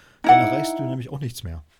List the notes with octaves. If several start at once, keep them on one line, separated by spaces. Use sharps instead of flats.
D#4 E4 F#5